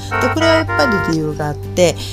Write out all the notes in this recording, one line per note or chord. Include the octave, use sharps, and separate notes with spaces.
A3 C4 A#4 F#5 G5 E6
A#4 D#5 E5 F#5 B5
F4 A#4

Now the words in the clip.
でこれはやっぱり理由があって